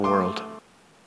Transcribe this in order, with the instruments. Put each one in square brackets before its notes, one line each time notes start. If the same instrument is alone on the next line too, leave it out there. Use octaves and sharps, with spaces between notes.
[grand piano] A3 C6 D6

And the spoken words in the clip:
world.